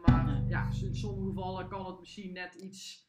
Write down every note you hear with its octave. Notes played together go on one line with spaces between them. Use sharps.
G1 B2 B3